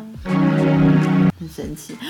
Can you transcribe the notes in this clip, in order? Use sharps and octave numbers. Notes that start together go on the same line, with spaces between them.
D#3 F#3 C#4